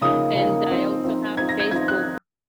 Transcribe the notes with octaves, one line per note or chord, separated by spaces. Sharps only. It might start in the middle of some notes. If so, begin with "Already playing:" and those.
C#3 F3 A#3 D#4 D#6
C#3 F3 A#3 D#4
F3 C4 D#4
F3 C4 D#4
F3 C4 D#4 G#6
A#6
G#6
F3 C4 D#4 G#6
F#6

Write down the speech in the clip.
and I also have Facebook